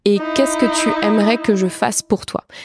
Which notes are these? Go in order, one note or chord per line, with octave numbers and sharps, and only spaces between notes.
D#4 E4